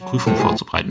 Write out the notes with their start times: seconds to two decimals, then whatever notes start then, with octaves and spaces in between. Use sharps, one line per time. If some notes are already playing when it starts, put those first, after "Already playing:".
Already playing: F#3
0.26 A2 F3 A3 A4
0.40 G#3 G#4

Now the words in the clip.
Prüfung vorzubereiten.